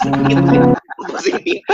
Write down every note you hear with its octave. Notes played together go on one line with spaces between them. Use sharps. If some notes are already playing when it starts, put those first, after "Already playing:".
C#3
C#3
F3
B3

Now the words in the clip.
सकती